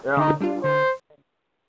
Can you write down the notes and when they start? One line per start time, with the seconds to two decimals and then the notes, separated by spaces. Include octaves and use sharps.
0.17 D3 D#4
0.41 G3 D4 F4
0.64 D3 C5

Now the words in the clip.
Yeah.